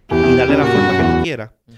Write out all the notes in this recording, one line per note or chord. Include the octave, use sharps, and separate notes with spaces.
E2 E3 G4
E2 E3
C#3 C#4
A#2 A#3 F#4
G2 G3
F#2 F#3
E2 E3